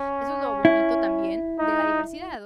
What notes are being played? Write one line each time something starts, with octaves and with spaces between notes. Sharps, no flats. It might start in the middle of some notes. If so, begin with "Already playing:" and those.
Already playing: C#4
E4
D#4